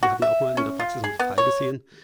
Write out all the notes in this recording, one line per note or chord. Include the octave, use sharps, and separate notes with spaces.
F#4
E5
C#4
F4
G#4
B3
C#5